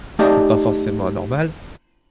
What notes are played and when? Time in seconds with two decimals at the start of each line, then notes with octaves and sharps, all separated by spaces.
0.19 A3 D#4 G4 D5 D#5 A5